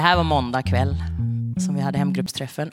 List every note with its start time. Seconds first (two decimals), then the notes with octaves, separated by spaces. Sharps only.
0.14 E2
0.65 F#2
0.91 E2
1.19 A#2
1.57 F#3
1.96 F#3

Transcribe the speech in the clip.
här var måndag kväll som vi hade hemgruppsträffen.